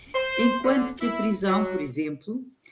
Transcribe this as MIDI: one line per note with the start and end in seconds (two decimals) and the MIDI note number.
0.15 0.58 72
0.64 0.86 50
1.01 1.31 64
1.48 1.82 54